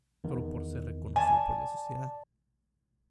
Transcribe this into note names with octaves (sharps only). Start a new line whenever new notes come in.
E2 D#3
D5 G#5 A5